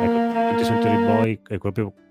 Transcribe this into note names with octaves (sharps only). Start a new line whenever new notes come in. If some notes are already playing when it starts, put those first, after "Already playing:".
Already playing: A#3
A#3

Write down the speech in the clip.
Ecco, 20 Century Boy è proprio